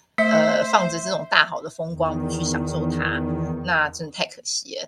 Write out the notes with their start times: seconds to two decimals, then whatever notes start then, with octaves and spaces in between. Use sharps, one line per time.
0.18 A3 C5 E5 B6
1.86 E2 D#3